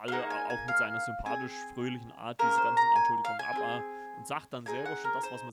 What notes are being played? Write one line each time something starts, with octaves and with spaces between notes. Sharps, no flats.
F5
A#3 D#4 G#4 F#5
G#5
G#5
F5
C4 F4 G#4 G#5
A#3 C#4 G#4 A#4
C5
A#5
G#5
F5
G#5
C4 F4 G#4
C4 D#4 G#4 G#5
F#5
A#4
C5